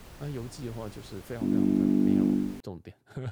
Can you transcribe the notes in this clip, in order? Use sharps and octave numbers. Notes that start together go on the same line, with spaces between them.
G1